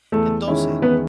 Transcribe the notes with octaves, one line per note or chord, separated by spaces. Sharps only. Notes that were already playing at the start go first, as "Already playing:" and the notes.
E2 A3 A4
D#3 G#3 C#4 E4
E2 B3 B4